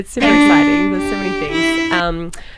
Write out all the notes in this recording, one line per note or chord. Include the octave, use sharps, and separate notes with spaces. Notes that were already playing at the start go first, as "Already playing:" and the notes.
D4
G4
E4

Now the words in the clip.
It's super Thank you. exciting. There's so many things. Um,